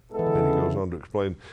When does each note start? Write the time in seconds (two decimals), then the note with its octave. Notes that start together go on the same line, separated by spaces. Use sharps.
0.11 G#3 B3 E4 A4
0.19 E3
0.26 D3
0.35 C#3